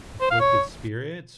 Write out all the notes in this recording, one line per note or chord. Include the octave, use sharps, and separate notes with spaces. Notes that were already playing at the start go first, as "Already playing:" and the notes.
C5
F5
C#5